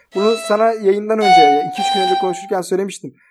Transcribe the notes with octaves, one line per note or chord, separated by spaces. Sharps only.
E5
F#5
G5